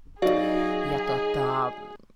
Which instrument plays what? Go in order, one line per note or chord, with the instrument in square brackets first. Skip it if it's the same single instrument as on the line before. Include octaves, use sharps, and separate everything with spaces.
[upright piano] F#3 D#4 [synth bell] F#4 D5 F5 [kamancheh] G#4